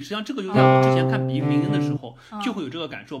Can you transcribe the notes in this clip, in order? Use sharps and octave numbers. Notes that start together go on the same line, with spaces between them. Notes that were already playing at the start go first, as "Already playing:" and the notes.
C3
D3